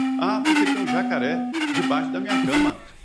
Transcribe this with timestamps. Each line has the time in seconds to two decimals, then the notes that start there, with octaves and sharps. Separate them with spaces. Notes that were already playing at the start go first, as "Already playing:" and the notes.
Already playing: C4
0.45 D#4
0.55 D4
0.66 C#4
0.76 C4
0.86 B3
1.53 E4
1.60 D#4
1.67 D4
1.74 C#4
1.81 C4
2.29 C4
2.52 D4